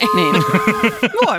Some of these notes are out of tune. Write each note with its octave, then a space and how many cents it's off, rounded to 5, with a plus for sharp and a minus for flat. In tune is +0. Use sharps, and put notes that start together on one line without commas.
A4 -40 C6 +0 D#6 +0